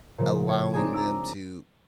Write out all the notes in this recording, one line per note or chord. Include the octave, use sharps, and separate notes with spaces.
A#2 C#3 F3 A3
C#5
G#3 C4 D4 D#4 G#4 G#5
A#5 D6 E6 D7